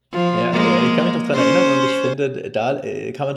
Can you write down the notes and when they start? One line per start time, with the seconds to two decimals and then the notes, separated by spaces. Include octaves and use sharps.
0.12 F3
0.52 G#3 A#3
1.34 C#4 C5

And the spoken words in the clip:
Ja, äh, ich kann mich noch dran erinnern und ich finde, da äh, kann man